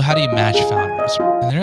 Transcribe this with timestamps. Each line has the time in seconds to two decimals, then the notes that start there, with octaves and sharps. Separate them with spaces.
0.11 D#5
0.32 F4
0.54 G#4
0.76 G#5
0.99 D#5
1.20 F4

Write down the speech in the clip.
how do you match founders? And they're